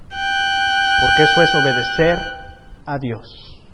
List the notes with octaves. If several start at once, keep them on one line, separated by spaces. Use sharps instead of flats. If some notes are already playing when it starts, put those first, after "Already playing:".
G5 F#6